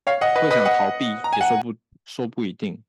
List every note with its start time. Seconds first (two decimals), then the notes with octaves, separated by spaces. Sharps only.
0.07 C#5 F5
0.21 D#5 F#5
0.36 B4 D#5
0.51 B4 D#5
0.65 D#5 F#5
1.24 A#5
1.33 G#5
1.41 F#5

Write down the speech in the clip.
会想逃避，也说不说不一定。